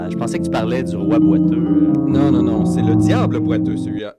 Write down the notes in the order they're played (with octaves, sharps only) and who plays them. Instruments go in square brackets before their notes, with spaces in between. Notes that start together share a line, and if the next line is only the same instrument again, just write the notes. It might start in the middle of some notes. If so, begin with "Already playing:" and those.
Already playing: [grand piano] F3 A3 [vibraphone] E4
[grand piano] C#3
F2
F3
F2
[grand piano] D3 [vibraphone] D#4
[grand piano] F2 [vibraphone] D#4
[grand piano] E3 [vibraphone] E4
[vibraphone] D4
[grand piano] G3 [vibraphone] D#4
[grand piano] C#3
F#2
F#3
A#1
[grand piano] A2 [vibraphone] D#4
[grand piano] A#1
D#3
F2
C3